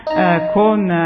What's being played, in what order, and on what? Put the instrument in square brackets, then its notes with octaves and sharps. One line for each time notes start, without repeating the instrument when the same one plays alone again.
[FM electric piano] D#4 A#5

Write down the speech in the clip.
eh, con,